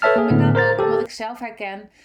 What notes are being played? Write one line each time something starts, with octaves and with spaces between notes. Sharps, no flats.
A4 B4 C#5 E5 A5 F6
A#3 G#4
A2 D3 B3
A#4 C5 A#5 A6
G4 A4